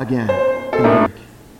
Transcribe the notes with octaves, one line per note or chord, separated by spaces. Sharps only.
C5
A4
A2 A3 D4 A#4